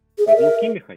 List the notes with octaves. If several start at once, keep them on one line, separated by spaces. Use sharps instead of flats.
G#4
E5
A#4